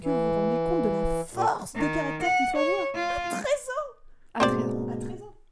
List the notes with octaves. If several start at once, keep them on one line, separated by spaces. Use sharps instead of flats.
E3
A#2
D#3
F#5
C#5
F4
G#2 B2 A#3 C4 C5 D5